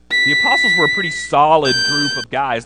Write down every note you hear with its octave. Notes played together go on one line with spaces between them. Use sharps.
B6
G6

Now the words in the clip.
The apostles were a pretty solid group of guys.